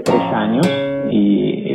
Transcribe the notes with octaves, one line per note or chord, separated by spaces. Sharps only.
A1 F2 A#5
C#3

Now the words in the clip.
tres años y